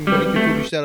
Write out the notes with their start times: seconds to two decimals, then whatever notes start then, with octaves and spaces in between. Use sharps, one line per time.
0.07 F#3 G3 C4 G4 B4
0.36 A3